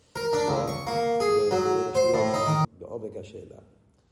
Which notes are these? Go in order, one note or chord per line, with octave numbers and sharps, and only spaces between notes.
A#4
D4
C#2
C#6
A#3
G#4
F#3
C5
A2
D#4
D#3